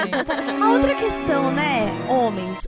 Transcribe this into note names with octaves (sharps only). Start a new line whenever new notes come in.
C#4 G4 E5
F4 G#5 C#6 A6 E7
G2 E3 B3 E4 D6 D7
A#2 D#3 A#5
E5 C6